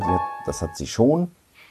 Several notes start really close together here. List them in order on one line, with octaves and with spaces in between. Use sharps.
A5 C#6 G#5